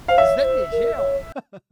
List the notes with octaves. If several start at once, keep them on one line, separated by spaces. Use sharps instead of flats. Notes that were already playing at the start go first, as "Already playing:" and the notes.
C5 F5
C#5 E5
C#5
C5
A#4
C#5